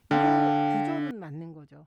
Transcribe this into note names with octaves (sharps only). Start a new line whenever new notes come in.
D3 F5 G5 F6